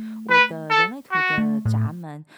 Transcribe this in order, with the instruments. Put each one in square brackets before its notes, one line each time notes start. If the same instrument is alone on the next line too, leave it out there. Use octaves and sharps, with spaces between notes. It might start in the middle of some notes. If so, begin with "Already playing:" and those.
Already playing: [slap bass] A3
[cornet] B4
A4
F#4
[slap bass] A3
A2